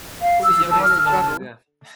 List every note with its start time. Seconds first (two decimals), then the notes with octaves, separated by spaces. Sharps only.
0.22 F5
0.43 E6
0.71 A5
0.83 F6
1.06 A5